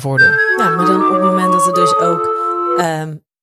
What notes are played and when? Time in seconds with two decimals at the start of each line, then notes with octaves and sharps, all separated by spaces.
0.17 A4 G6
0.37 G#6
0.48 F#4
0.58 E6
0.78 D#4 D#6
1.00 D6
1.10 C#5
1.21 D6
1.41 C#5 C#6
1.73 A4 D#6
2.03 F4 E6
2.35 F4
2.66 B4